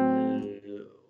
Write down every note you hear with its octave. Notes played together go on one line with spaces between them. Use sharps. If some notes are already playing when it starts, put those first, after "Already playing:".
Already playing: A2 F#3 C4